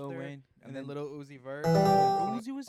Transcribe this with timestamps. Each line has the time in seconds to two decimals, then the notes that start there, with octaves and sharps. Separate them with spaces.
1.64 E3
1.75 G3
1.86 G4